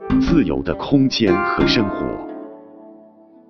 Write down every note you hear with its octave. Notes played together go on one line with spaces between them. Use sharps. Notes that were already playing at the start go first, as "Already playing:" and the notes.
Already playing: G4 A4
C4
C#4
F4 G4
C#4 D#4 F4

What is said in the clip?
自由的空间和生活。